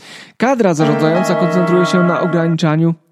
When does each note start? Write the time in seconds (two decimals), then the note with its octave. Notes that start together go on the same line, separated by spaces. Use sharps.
0.80 D#3 A3 A#3 E5 G5
1.15 C#4 D#5 G#5